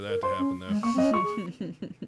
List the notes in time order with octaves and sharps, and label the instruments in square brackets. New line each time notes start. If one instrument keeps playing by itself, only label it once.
[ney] A#4
[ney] C5 [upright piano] C6
[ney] C#4
G#3
[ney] A#3 [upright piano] C#6
[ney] C4
[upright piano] D#5
[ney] C#4
[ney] F4 [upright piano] C#6
[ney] G#4